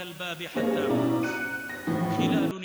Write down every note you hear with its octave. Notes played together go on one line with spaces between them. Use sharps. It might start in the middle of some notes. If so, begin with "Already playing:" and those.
G2 G3 A#3 G#4 C#5 A#6
B2 C#4 E4 D5 A#5
F#6 C#7 D#7
A#6
A2 E3 F3
D#3 E3 A3 A#3 C4 C#4